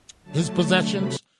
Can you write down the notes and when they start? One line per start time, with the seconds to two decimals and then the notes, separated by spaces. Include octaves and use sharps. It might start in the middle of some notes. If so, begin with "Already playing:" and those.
0.23 D3 F#3 A3 A5
0.79 C3 F#3 A3 B5